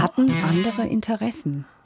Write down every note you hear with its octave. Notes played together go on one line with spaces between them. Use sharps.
E3
F#3
G#3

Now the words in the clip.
hatten andere Interessen.